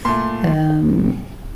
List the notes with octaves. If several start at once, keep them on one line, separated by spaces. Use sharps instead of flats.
A#2 A3 C6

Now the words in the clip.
Ehm,